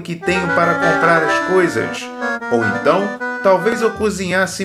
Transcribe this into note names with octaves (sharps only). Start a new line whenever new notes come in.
G4
A#4
C#4
B4
C#4 D5
G4 D5
E4 B4
C#5
E4
D5
D4
A#3
B3
B3
A#3 C#5
A#3 A#4
B3 B4
D5
D4
E5
B3 D5
B3 B4
B3
B3
G4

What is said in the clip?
que tenho para comprar as coisas? Ou então, Talvez eu cozinhasse